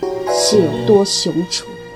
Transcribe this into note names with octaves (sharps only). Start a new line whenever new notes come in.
E4 F#4 G4 C#5 A#5
B4 D5 E5 F#5 G#5 C6
A#2 F#3 A#3 D4 F#4
B2 A#3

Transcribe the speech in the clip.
是有多雄楚，